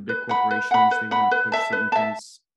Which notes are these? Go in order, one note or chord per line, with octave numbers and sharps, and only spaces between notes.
B4
F#5 B5
B4
F#5 B5
B4
F#5 B5
B4
E5 A5
B4
E5 A5